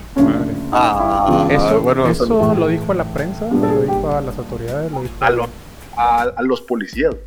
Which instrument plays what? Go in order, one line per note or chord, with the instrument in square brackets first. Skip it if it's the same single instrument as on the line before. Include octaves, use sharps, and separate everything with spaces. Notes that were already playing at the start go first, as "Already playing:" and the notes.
[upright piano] D2 C#3 F3 A#3 D4 [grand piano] C#4
[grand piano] D#4
E4
E4
[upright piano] C#3 E3 G#3 B3 [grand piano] F4
[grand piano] A4
[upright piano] A2 E3 A3 [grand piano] G#4
[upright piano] A#2 G3 B3 D4
[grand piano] A4
G#4
G4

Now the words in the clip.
Madre. Ah, Eso, bueno, eso lo dijo a la prensa, lo dijo a las autoridades, lo dijo A, lo- a- a los policías.